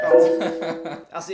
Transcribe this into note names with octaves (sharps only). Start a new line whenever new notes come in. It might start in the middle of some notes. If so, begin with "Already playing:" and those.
Already playing: D#5
E4 B4